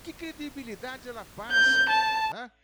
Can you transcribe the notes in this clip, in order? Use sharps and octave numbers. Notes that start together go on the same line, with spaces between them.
G6
A5